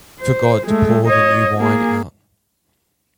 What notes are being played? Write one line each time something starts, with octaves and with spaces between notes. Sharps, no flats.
C5
G#3 A3
C#5 D#5
A#3 G#4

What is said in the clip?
For God to pour the new wine out?